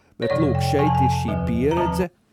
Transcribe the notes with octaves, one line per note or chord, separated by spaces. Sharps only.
C#5
F2 C3 F3 D5
G5
F2 C3 F3 G#5
A5
G#5
D#2 D3 F3
A#5
D#2 D3 F3 A5